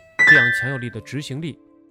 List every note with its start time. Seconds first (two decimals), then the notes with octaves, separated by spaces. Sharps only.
0.19 B6
0.27 A6
0.35 G6